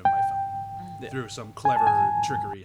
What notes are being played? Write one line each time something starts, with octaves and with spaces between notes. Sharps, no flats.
G5
G#5
A5
G#5